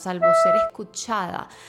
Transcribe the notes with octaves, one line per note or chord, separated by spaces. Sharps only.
E5